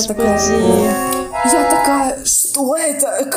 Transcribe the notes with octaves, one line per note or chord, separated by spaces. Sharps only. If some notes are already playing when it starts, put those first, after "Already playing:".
E2 G4 D#5
F#2 A#2 F3 F#3 A#3
C4 F#4 C#5
B4 E5 F5 G#5 A#5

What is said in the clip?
Я такая... Я такая, что это?